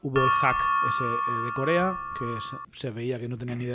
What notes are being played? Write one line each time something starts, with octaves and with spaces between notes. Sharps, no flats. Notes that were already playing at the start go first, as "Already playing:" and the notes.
C#6 D6 F6 A6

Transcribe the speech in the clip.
Hubo el hack ese eh, de Corea, que se veía que no tenían ni idea